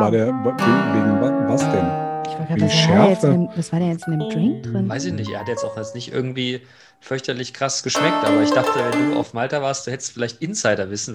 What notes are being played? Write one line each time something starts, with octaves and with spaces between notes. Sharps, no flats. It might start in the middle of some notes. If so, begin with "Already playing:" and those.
C4
E3 G3 A#3 F#4
C#4
D#3
A3
F#5
A3
C3
A#2
C#4
G#2
C6
A#5
C#5
A3 D4 D#4
D4
C5
A4 A5
G#3
D4